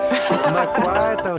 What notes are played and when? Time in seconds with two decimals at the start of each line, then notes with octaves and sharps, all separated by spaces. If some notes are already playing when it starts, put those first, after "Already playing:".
Already playing: G3 C4 E4 G5 D6
0.11 F5
0.22 F5
0.30 G3 C4 E4 E5
0.48 F5
0.67 A5
0.86 G3 C4 E4 F5